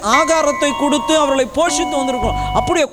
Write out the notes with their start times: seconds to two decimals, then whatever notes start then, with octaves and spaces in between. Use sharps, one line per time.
0.13 C6 B6 C#7
0.67 A#5 C#6
1.67 D4 F#5 B5
2.22 G1